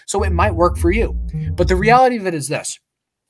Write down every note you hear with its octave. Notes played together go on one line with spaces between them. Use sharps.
D#2
G2
C#2
E2
A1
A#1
D#3
F2
B1
D#3